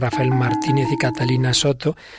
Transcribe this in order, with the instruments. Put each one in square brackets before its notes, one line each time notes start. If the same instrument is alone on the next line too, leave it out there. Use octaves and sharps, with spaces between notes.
[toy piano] D#4
C#4
D#4
D#4
E4
D#4
E4